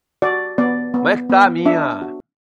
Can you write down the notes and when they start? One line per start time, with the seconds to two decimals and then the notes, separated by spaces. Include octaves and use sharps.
0.22 F#4 D5
0.58 B3 D5
0.94 B3
1.30 B3
1.66 D4 E5
2.02 F#4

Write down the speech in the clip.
Como é que está a minha